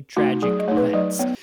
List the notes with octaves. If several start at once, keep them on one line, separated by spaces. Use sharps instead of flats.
A3 D#4 F#4
F#3 G#4
D#5
A3 D#4 C#5
B4
F#3 D#5
B3 C#5